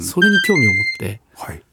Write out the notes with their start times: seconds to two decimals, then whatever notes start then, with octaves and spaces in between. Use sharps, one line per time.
0.22 G6
0.33 G6
0.44 B6
0.56 C7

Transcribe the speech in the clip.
それに興味を持ってはい。